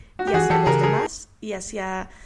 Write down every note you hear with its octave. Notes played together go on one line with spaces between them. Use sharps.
F#4
G4
E3 F#4 G#4
E3 G4 A4
C#3 G#4 A#4
G#4 A#4